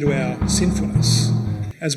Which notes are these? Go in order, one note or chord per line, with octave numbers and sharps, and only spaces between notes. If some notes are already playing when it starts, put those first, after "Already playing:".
D#3 G3
C#2 G#2 F#3 G#3
A#2 D#3 E3 G#3
G#2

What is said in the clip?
to our sinfulness as